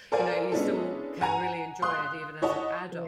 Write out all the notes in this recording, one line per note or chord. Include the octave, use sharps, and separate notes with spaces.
A4 A#4 C5 D5 F5 G#5
G#3 B3 C#4 D4 E4 A4
F#5 G#5 A#5
F5 C6 D#6 F#6
E4 C#5 D#5 F#5 A5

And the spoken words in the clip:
you know, you still can really enjoy it even as an adult.